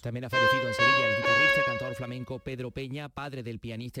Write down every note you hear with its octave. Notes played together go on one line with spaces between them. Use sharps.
C5
C#5
C#5